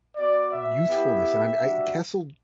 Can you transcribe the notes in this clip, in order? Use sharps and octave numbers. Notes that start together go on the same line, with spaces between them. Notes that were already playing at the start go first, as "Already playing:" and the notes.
B3 F#4 D5
E5
B3 E4 G4
G3 D4 F#4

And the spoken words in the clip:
youthfulness, and I I, Kesel